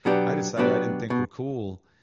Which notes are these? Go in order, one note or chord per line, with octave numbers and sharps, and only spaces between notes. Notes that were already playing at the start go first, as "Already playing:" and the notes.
B2 F#3 B3 D4 G4
B2 F#3 B3 D4 G4
B2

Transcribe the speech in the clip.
I decided I didn't think were cool.